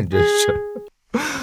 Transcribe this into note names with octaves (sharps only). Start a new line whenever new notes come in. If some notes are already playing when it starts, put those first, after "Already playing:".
G#4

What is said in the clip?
你这是？